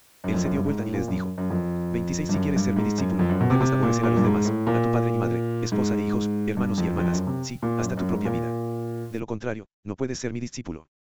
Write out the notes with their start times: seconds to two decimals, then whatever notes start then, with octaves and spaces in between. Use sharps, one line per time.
0.24 F#2
0.34 F2
0.45 F#2
0.55 G2
0.66 G#2
0.79 A2
0.94 A#2
1.08 F#2
1.38 F#2
1.50 F2
2.29 G2
2.34 F#2
2.56 G2
2.76 G#2
2.98 F#2
3.19 F2
3.30 F#2
3.41 B2
3.50 C3
3.61 C3
3.83 A#2
4.03 A#2
4.17 G2
4.24 G#2
4.45 A2
4.67 A#2
5.72 G#2
6.57 G2
6.78 F2
6.98 F2
7.13 F#2
7.27 C3
7.62 A#2
7.83 F#2
7.97 F#2
8.11 G#2
8.25 A#2